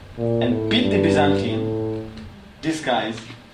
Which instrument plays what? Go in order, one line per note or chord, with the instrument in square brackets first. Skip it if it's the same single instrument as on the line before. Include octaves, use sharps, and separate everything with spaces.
[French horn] A#2
A2
G2
A2